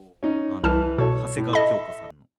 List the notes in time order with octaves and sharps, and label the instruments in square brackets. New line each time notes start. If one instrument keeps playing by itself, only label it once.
[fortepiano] C#4 D#4
[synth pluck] C2 A5 [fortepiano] E3 B4 F6
[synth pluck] B2 [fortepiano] A4 C#5
[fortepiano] A2
[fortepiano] A4 E5 [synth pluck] D#5 B5